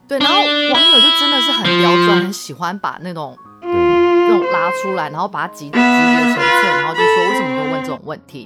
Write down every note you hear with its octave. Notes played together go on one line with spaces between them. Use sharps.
D4
E4
F3
F4
C5
B3 E5
F4 B4
A4 B5
C4